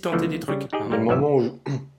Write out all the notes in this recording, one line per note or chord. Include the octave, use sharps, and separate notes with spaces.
C#2 E3 F3 A3 B3 E4
C#3 G3
D#4 G4 G#4 D#5 G5
A#2 G3 A#3
B1 G2 F3 F#3 G4 E5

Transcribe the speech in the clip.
tenter des trucs. Hein. Les moments où, je...